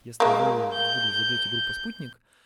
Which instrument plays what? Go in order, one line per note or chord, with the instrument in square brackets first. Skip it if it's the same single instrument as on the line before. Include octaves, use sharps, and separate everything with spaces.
[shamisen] G#3 A#3
[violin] G6